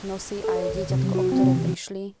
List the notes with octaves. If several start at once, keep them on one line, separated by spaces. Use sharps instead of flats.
A4
C#5
G#1
C3
F#3
F#4
C4
C3
E3